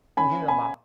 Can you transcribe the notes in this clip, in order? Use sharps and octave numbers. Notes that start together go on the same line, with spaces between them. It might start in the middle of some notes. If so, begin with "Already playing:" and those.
C#4 G#5 B5
G#5 B5